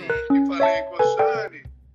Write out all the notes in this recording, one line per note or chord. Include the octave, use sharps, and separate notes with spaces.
A#4 F#6
C#4
C#5 E5 A5
A4 B4 G#5
A4 D5 G5